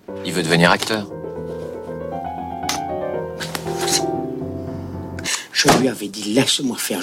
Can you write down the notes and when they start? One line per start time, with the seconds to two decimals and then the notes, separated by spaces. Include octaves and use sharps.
0.08 G2 B4 C#5
0.34 A1
0.59 D#3
0.85 D#3
1.10 E1 A#4 C5
1.24 A4 B4
1.36 E2 A4 B4
1.49 A#4 C5
1.61 E1 B4 C#5
1.74 A4 B4
1.87 E2 A#4 C5
2.00 B4 C#5
2.12 F2 F5 G5
2.24 F#5 G#5
2.38 F2 F#5 G#5
2.50 F5 G5
2.63 D3 F#5 G#5
2.76 F5 G5
2.88 F#3 C#5 D#5
3.01 C5 D5
3.14 E1 A#4 C5
3.39 E1
3.64 E1 F4 G4
3.81 F4 G4
3.91 D3
3.99 E4 F#4
4.15 C3
4.41 F#1
4.67 F#1
4.93 F2